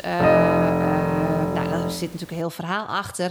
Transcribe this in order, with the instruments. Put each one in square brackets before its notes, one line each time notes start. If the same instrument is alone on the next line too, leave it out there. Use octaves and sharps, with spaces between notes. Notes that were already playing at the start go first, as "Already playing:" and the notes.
[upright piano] F1 D#5